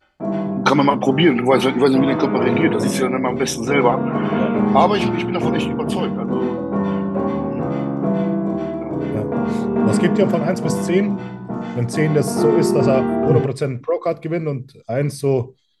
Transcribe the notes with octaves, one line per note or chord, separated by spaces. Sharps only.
G1 G2 D#3 E4
C#2 B2
B1 B2 G4
B1 B2
G1 G2 E3 E4
D#4
G#3
A#1 G#2 E3 G#3
A#3
B3
D#4
G1 G2 E3 C#4
D#2 C#3 E3
C#2 C#3 E3 B3
A#3
G1 G2 D#3 G#3
A#3
E1 D#2 D#3 G#3
B1 A#2
E1 D#2 C#3 E3 A#3
G1 G2 D#3
E1 E2 B2 B3
B3
C#4
G1 G2 E3
E1 D#2 D#3 C#4
C#2 C#3 E3
G1 G2 E3 E4
E4
D#2 D#3 E4
E4
E4
D#2 C#3 E3 D#4
G#3
G#3
B3
E1 D#2 D#3 A#3
G#3
G3
G#1 G2 D#3 A#3
G#3
A#3
C#2 B2
G1 G2 E3 B3
B1 B2
B1 B2 A#3
G1 G2 D#3
A#3
A#1 A#2 G#3
G#3
G3
D#2 D#3 A#3
G4
E4
C#3 E3 G4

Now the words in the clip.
Cool. Kann man mal probieren. Du weißt, ich weiß nicht, wie dein Körper reagiert. Das siehst du ja dann immer am besten selber. Ja. Aber ich, ich bin davon echt überzeugt. Also, ähm, Ja. Was gibt ihr von 1 bis 10? Wenn 10 das so ist, dass er 100% Pro-Card gewinnt und 1 so